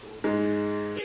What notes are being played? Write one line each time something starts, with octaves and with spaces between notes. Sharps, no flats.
G#2 G#3